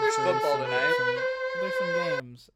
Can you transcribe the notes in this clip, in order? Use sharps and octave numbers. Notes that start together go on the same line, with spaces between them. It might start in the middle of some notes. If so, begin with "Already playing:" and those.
Already playing: A4
B4
C5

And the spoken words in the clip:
There's for football some- tonight. Some there's some games.